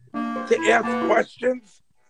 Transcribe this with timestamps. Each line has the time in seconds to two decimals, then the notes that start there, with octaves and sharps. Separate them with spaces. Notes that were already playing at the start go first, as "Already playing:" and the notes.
0.14 A#3 D4
0.36 C5
0.58 E4
0.83 A#3 B4 F#5 A5
1.02 E4 F#4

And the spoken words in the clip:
to ask questions.